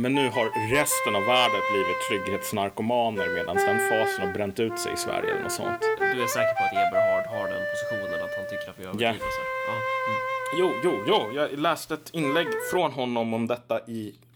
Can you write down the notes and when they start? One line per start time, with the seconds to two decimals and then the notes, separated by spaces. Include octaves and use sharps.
0.13 A5
0.33 B5
0.51 A5
0.70 C5
0.89 C5
3.16 B4
3.53 G4
4.67 F4
5.21 A4
5.32 G4
5.42 F4
5.61 F4
5.80 A4
5.99 G4
6.18 C5
6.31 D5
6.37 E5
6.55 G5
6.74 F5
6.93 E5
7.30 D5
9.19 C5
12.21 C5
12.33 B4
12.46 A4
12.58 B4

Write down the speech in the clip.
Men nu har resten av världen blivit trygghetsnarkomaner medan den fasen har bränt ut sig i Sverige eller något sånt. Du är säker på att Eberhard har den positionen att han tycker att vi överdriver yeah. så Ja. Mm. Jo, jo, jo, jag läste ett inlägg från honom om detta i